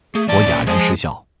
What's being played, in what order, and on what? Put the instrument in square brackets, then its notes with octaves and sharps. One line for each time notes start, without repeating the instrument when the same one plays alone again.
[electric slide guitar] A3 [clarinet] G#4
[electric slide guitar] A2 E3 A5 [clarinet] D5
[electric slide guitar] A#2 A#3 C#4
[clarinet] F3 [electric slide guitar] G#3 G#4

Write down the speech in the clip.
我哑然失笑。